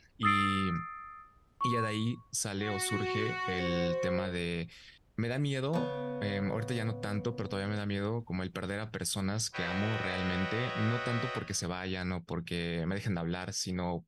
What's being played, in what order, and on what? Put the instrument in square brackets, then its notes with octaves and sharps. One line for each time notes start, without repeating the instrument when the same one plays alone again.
[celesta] D#6 E6 A6 C7 D7
C#6
[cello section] F#4
[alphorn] C5
[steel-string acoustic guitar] C#3 B3
[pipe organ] F#4 B4 C#5 D#5 E5 G5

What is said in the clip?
Y, y ya de ahí sale o surge el tema de me da miedo Em, ahorita ya no tanto, pero todavía me da miedo como el perder a personas que amo realmente, no tanto porque se vayan o porque me dejen de hablar, sino